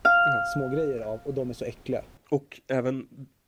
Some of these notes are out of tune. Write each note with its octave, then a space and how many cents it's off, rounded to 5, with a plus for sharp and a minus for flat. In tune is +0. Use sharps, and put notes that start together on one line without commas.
F5 -5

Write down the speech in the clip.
Ja. små grejer av och de är så äckliga. Och även